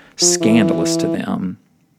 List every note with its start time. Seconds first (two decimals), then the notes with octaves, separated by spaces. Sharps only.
0.22 F3
0.41 E3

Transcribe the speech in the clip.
scandalous to them.